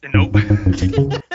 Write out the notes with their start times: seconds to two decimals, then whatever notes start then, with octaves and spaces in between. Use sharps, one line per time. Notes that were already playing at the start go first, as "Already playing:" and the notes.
0.14 G#2
0.18 F#2
0.35 G#2
0.50 G#2
0.66 F#2
0.82 F#2
0.98 C#3